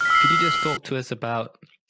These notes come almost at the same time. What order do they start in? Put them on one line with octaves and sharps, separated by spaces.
F6 B6 E6 C7